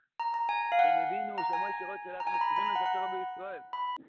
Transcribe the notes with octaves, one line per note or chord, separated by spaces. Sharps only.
A#5
A#5
G#5
F5
F#5
A#5
G#5
A#5
G#5
A#5
B5
B5
A#5
F#5
F#5
B5